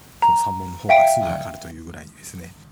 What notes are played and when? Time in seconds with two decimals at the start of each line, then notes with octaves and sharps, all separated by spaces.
0.22 A#5
0.89 E5 F5 G5 B6 D7